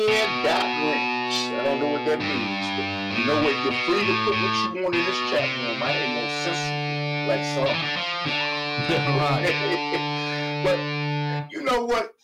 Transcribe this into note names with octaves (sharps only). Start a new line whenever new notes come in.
B2
G2
A2
B2
B2
A2
A2
B2
C3
D3
D3
E3
D3
F3
D3
D3